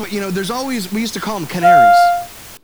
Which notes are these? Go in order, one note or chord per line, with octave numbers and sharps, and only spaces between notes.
F5